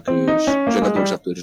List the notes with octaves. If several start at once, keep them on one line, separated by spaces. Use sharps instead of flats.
C4
D#4
C#4
A#3
G#3
G3